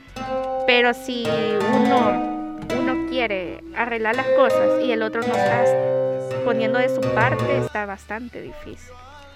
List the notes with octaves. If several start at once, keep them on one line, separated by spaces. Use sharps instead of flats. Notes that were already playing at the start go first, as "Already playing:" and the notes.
C4
D#3
A3
B3
B3
D#4
E4
C4
D#4
B3
G3
C3
C3
B2
A2
B2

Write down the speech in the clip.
Pero si uno, uno quiere arreglar las cosas y el otro no está poniendo de su parte, está bastante difícil.